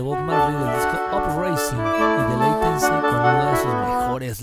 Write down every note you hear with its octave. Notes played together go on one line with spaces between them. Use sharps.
F#4
D4 A4 A5
D4
E5
F#4 A4 F#5
F#4
D4
D4
A4 A5
E4
D6
E6
A3 D5 D6
A3
A4 A5
F#4 A4 A5
D4 F#4 F#5
D4 A4 A5
F#4 A4 F#5
F#4
E4 E5
B3
B3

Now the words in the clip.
Bob Marley del disco Up Racing y deleítense con una de sus mejores